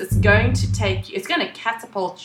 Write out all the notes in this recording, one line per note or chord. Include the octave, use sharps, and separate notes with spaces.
G#1 F#2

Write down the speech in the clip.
it's going to take you, it's going to catapult